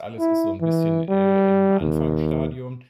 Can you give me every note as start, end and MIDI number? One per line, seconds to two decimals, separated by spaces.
0.20 0.52 64
0.60 1.01 52
1.09 1.79 55
1.81 2.49 39